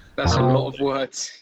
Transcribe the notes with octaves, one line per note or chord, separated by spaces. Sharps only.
F2
A#2
C3